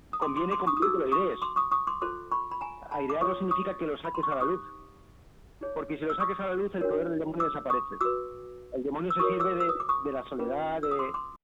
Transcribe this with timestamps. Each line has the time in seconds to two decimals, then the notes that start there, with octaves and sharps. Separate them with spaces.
0.13 D#6
0.22 C6 D6
0.37 C6 D6
0.51 C6 D6
0.67 C#6 D#6
0.77 D#6
0.82 D#4 F#4 A4 D6 E6
1.12 C#6 D#6
1.42 C6 D6
1.56 C#6 D#6
1.71 C#6 D#6
1.87 C6 D6
2.02 F4 A4 C5 C6 D6
2.32 B5 C#6
2.51 B5
2.61 G#5 A#5
2.91 A5 B5
3.10 D6
3.21 F4 G#4 C#5 C#6 D#6
3.51 C#6 D#6
4.05 B5
4.15 C6
4.23 C#6
4.32 D6
4.41 D#4 G4 C5 C#6 D#6
5.61 D#4 G#4 C#5
6.10 E6
6.20 C#6 D#6
6.81 D4 F#4 A#4 C#5
7.40 D6 E6
7.70 C#6 D#6
8.01 F#4 B4 D6 E6
9.10 E6
9.19 F#4 A#4 C#5 C#6 D#6
9.40 D6 E6
9.60 E6
9.69 D#6
9.80 D6
9.89 C#6 D#6
10.39 C#4 F4 G#4 B4
10.83 E6
10.91 D#6
10.99 C6 D6
11.14 C6 D6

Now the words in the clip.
conviene, conviene que lo airees. Airearlo significa que lo saques a la luz, porque si lo saques a la luz el poder del demonio desaparece. El demonio se sirve de, de la soledad, de,